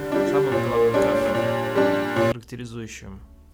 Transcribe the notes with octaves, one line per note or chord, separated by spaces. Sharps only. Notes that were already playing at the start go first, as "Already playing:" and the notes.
Already playing: D3 G3 D4
G3 D4 F4
G4
A#2 C#5
A#4
G3 D4 C#5
C#5
A#2 C#5
G3 D4
A#2 C#5